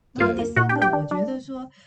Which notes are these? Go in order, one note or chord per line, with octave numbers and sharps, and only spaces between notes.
A#3 F4 F5
A#3
A#2 F#4 F#5
G4 G5
D4
G4 G5
D4
D4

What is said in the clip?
然后第三个，我觉得说，